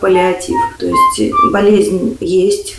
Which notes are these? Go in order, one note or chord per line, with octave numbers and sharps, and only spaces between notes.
A5
A#5
C6
D6